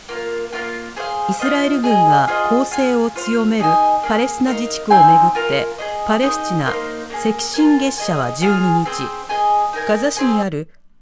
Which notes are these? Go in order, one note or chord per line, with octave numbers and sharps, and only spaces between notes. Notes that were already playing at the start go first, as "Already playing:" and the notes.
A#3 F4 A#4 F5
A#3 F4 A#4 F5
G#4 C5 F5
F4 C5 D#5
G#4 D#5 G#5
F4 G#4 C5 D#5
F4 G#4 F5 G#5
F4 C5 F5
D#4 G#4 D#5 G#5
A#3 G#4 F5
D#4 A#4 F5
C4 D#4 C5 G#5
F4 A#4 F5 G#5
G#4 C5 D#5
D#4 G#4 C5 D#5
A#3 D#4 C5 F5
A#3 D#4 G#4
F4 A#4 G#5
G#4 D#5 G#5
F4 G#4 F5 G#5
C4 G#4 C5
G#4 D#5 G#5
D#4 A#4 G#5
C4 G#4 C5 G#5